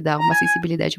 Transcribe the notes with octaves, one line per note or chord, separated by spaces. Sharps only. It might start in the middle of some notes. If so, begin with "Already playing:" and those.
A#5
G#5
G#5